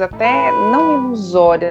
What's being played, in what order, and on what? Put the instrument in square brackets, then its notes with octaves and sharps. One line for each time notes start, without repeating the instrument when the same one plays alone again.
[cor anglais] B4